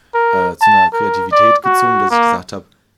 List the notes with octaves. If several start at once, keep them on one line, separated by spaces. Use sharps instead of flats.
A#4
A5
A#4
D5
F#4
A#3